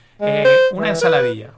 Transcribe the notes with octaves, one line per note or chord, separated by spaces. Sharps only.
G#3
C5
E3
B4